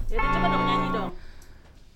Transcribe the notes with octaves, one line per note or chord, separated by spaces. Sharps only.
C3 F#3 D4 A4 C#6 F6